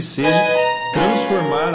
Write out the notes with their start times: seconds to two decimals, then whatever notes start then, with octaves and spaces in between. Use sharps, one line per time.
0.21 B4 D#5 G#5
0.58 A#5
0.92 C#4 F4 B4
1.38 A#4